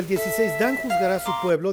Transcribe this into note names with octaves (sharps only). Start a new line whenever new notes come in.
A4 E5
F5
A#5 C6 D6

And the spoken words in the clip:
el 16, Dan juzgará a su pueblo,